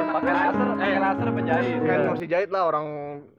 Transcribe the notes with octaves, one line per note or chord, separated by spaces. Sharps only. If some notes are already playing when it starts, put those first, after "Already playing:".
Already playing: D#4 E4
C#4
G#3
C#4
A#2
B3
D#3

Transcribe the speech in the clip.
Pakai laser, pakai laser apa jahit? Kan masih jahit lah orang.